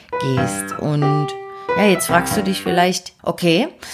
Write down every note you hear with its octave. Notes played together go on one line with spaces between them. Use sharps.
B4
G2
E6
G4
B4
E5
C2
G2
F#4